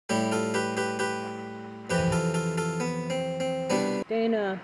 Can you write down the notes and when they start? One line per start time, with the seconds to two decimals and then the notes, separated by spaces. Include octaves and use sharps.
0.09 A2 G3 E4 G4
0.32 F4 A4
0.54 G4 B4
0.77 G4 B4
0.99 G4 B4
1.90 F2 C3 E3 G4 B4
2.12 F4 A4
2.34 F4 A4
2.58 F4 A4
2.80 B3
3.10 C4
3.40 C4
3.70 C2 B2 G3 B3 D4